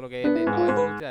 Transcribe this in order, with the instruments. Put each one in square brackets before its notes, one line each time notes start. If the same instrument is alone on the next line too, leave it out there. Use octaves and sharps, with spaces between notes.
[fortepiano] B3 [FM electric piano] D4
[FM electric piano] E4
[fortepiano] G#2
[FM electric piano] F4
[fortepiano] G#2 [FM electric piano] C5
[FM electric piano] B4